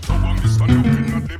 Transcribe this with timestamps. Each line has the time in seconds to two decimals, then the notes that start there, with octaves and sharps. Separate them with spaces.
0.09 F#1
0.44 A2
0.69 F2 B2 B3
0.84 C#3 A3 A#3